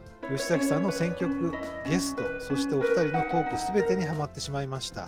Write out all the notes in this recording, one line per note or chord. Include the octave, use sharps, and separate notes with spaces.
E4 C#5
C#5
C#4 C#5
C#5
B4
C#4
E4 D#5
C#4
B4
C#4
A#4 B4
B4
D#4 F#5
F#5
D#4
A#4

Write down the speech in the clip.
吉崎さんの選曲ゲストそしてお二人のトークすべてにはまってしまいました。